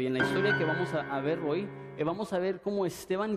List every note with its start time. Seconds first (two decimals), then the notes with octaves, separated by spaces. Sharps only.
0.20 C#2 C#3 G3 G6
0.50 F#6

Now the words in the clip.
Y en la historia que vamos a, ver hoy, eh, vamos a ver cómo Esteban